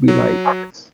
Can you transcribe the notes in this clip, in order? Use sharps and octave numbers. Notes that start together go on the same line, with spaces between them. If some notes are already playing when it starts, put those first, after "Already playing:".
F#3